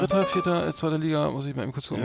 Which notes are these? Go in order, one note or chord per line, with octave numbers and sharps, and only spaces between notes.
D5
C#5
D6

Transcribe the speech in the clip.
Dritter, Vierter, äh, zweite Liga, muss ich mal eben kurz gucken.